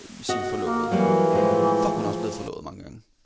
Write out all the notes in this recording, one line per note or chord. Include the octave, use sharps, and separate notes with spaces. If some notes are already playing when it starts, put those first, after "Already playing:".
F#4 D#5
A#3
E3 F#3 G3 A#3
A2 F3 G#3